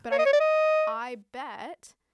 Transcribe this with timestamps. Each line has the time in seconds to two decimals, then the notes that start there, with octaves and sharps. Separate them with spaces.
0.11 C#5
0.18 D#5
0.26 C#5
0.33 D5
0.40 D#5